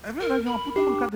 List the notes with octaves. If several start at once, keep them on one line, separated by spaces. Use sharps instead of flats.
A#4
B5
D4 G4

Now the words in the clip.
É verdade, é uma puta mancada.